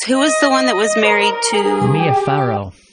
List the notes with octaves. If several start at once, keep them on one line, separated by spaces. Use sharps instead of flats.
D#5
D#5
A#4
G#4
G4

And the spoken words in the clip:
who was the one that was married to Mia Farrow.